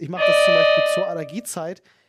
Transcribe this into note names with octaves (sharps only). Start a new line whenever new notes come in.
D5 D#5